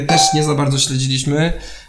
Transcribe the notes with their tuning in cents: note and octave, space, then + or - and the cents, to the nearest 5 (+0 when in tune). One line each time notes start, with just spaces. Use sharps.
G5 -20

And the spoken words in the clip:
też nie za bardzo śledziliśmy,